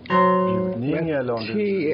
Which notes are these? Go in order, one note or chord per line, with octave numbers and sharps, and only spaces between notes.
F#3 C5 A#5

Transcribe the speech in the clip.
eh, bjudning Men eller om te du...